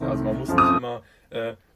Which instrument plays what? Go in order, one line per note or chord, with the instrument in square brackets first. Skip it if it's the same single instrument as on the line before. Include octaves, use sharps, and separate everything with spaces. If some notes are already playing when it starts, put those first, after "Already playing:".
Already playing: [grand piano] C2 C3 D#3 A3 C4
F#2 F3 A3 C4
D#6